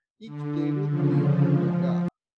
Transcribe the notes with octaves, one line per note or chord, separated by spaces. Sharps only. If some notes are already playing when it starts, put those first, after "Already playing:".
D3
C#3 F3
F3 G#3